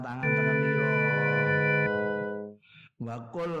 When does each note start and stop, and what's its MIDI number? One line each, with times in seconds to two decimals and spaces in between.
0.23 1.86 50
0.23 1.09 57
0.23 2.45 71
1.11 2.51 44